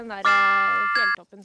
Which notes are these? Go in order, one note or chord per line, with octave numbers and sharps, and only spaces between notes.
D6 F6 A6 C7 E7 F#7
G#6